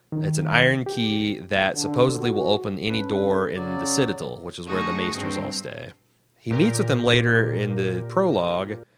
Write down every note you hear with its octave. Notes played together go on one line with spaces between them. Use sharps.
D#3
G4
D3
F#4
C#4 A4 B4
C#3 F#3 C#4 D5
D3 A3 D#4 F#4 G#4
G2 C4
A#2 G4 A#4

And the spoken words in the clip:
It's an iron key that supposedly will open any door in the Citadel, which is where the Maesters all stay. He meets with them later in the prologue,